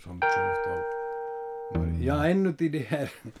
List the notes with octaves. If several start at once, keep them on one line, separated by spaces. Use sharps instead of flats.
A#4 G5
E2